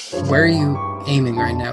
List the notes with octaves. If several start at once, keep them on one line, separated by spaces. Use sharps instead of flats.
G2 F3 C#5
E5
G5
D6
C#6
F2 D3 F3 A5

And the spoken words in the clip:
where are you aiming right now?